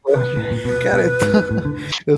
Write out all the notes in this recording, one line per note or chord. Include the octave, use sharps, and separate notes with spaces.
B4
A2
A#2
B2 B4
B2
G#2
A2
D3